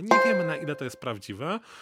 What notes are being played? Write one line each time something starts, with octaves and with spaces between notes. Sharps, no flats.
C5